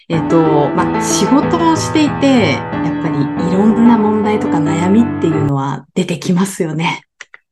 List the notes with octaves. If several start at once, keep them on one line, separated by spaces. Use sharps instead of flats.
E2 D4
E4
E3 G4
E4
E2 B3
A3
E3 E4
A3
E2 B3
B2
E2
B2
E2 D4
D3
E2 B3
G3
D3 G3
A3
G2 A3
B3
D3
B3
D4
G2 E4
D3
A2 G4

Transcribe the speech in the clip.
えっと、まあ、仕事をしていて、やっぱりいろんな問題とか悩みっていうのは出てきますよね。